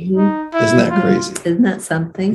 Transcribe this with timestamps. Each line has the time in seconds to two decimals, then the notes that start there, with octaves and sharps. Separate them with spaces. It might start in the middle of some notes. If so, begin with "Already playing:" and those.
0.17 D#4
0.54 E4
0.91 F4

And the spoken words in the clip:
Mhm. Isn't that Mhm. crazy? Isn't that something?